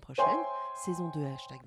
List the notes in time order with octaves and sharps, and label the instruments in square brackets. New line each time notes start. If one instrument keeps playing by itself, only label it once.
[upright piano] C5 C#5 E5 G5 G#5 C6